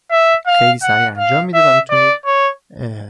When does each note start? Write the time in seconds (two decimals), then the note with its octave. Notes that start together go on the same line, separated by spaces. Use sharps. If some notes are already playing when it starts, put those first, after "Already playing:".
0.11 E5
0.46 F5
0.82 F#5
1.18 F5
1.54 E5
1.90 D5
2.26 C#5